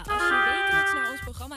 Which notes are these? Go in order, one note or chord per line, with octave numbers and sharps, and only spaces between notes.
G#4
F4
G4